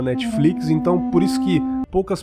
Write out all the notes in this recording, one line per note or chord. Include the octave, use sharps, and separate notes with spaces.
C4
A#3
A3
A#3
B3
B3
C4